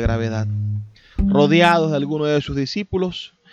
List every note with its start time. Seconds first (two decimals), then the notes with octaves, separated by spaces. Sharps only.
0.05 G#2
1.19 G3